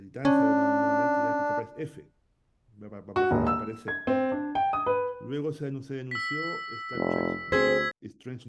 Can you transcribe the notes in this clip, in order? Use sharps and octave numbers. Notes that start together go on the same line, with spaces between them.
C#4 D4
F#4
D#1
E6
G#6
C4
D4
G5
D#6
B4
E6 B6
F1
D2 C4 G#4 C5 E6 G#6 B6